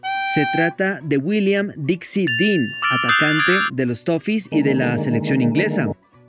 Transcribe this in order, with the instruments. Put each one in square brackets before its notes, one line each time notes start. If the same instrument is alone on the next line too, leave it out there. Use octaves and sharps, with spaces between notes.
[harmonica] G5
[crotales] A6 F7
D6 E6 F6 A6 D7
D#6 E6 F#6 G6 A6 C7
D#6 G#6 A6 D7
[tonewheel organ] D3 D#3 G#3 A#3